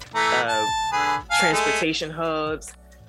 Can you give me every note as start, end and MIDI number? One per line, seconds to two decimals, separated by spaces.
0.14 0.39 52
0.14 0.39 57
0.14 0.39 82
0.48 0.88 81
0.92 1.15 50
0.92 1.15 68
0.92 1.15 71
1.31 1.50 77
1.31 1.50 80
1.31 1.50 81
1.52 1.81 56
1.52 1.81 57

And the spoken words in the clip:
uh, transportation hubs